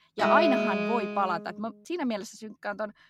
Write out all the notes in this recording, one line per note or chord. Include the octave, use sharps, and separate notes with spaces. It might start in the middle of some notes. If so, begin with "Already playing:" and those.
G#3 E4 F#4 E5